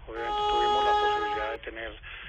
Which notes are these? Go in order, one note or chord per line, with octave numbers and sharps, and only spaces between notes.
G#4